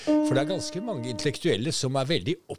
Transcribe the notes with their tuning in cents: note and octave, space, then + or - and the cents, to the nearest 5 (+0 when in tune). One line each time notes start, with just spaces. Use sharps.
D#4 -45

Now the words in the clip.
For det er ganske mange intellektuelle som er veldig